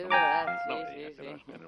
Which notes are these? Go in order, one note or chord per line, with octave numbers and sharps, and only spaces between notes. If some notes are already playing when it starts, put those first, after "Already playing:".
G5 G#5 A#5 D6
F5